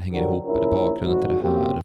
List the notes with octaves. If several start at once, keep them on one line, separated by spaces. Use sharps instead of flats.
D3 F3 F#3 F#4 G4 A#4
A#1 C#4 E4 A#4
G#1 F2 F#4
F#3 A#3 C4 C#4 G4